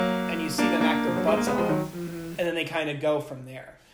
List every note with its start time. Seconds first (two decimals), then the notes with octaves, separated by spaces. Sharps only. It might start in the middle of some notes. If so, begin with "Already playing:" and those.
Already playing: F#3 A#3
0.58 A#3 D4
0.80 A#3 D4
1.07 F3
1.17 F#3
1.27 G#3
1.37 A#3
1.47 G#3 B3
1.58 F3 G#3
1.69 D#3 F#3